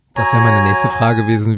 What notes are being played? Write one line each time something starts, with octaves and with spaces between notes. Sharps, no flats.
F#3 C#5 G#5 A#5
G#5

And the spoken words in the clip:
Das wäre meine nächste Frage gewesen.